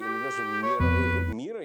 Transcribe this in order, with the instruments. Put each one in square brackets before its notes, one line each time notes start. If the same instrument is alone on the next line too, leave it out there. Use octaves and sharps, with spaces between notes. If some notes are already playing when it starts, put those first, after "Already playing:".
[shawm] G4
C#5
[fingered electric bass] F2 B3 C4 [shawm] B4